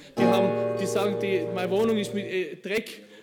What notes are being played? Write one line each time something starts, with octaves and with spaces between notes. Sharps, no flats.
A#2 D#3 G3 F#4 G#4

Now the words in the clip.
Die, haben, die sagen, die, meine Wohnung ist mit äh, Dreck